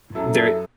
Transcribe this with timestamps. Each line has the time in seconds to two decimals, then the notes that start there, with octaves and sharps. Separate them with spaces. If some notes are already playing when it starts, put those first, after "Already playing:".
0.15 F#2 F#3 E4 A4
0.37 E4 A4